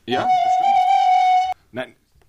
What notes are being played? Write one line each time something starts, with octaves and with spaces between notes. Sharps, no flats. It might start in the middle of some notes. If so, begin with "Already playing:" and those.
F#5
F#5
F5
F#5
G5
F#5
G5
F#5